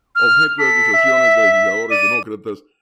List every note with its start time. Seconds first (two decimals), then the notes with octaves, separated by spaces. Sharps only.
0.15 F6
0.59 A4 B6
0.93 E5
1.91 D5 D#7